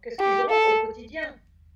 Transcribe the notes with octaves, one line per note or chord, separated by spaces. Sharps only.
G4
A4